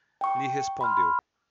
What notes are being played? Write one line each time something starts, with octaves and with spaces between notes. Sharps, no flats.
G5 C#6
B5 C6 F6